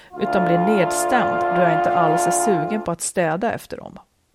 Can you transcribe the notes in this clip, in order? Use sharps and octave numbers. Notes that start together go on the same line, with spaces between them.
D2 F4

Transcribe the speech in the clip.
utan blir nedstämd då jag inte alls är sugen på att städa efter dem.